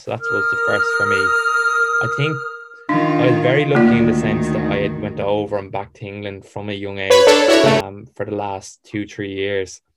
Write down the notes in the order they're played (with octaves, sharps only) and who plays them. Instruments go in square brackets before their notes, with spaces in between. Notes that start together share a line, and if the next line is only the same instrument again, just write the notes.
[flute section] A#4 D#6 F6
[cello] D#3 F4 [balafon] D4
[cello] D2 D#3 [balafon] A#3 F4 D5
[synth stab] B4 C#5 B5
D4 A4 C#5
E4 F#4 C#5
C#3 A3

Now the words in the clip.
So that was the first for me. I think I was very lucky in the sense that I had went over and back to England from a young age um, for the last two, three years.